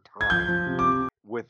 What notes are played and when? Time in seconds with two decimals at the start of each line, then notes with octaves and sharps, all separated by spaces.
0.21 G#6
0.30 F3 G6
0.48 F3
0.66 C3
0.79 D6
0.85 C3